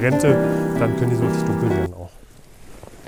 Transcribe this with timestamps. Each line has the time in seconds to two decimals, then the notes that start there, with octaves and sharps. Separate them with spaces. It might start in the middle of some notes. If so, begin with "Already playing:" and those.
Already playing: C3
0.12 C4 D4
0.28 E3 G3 A#3
0.43 D#4 F4
0.75 C3 E4 F#4
1.22 E3 G3 A#3
1.66 F4
1.70 E4 F#4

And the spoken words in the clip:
Rente, dann können die so richtig dunkel werden auch.